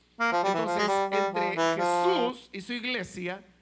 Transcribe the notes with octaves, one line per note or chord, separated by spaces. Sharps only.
A#3
F3
G3
E3
F3
G#3
G3
G3
F3
E3
F3